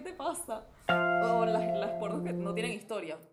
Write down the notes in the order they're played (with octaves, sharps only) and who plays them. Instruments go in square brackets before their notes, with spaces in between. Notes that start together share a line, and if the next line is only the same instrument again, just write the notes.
[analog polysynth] F3 [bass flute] E5 [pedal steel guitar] F5 F6